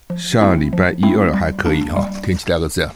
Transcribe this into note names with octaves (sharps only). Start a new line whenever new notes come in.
F3
A3 C4 E4
F3
A3 C4 E4
G3
A#3 D4
G3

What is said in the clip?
下礼拜一二还可以哈，天气大概这样。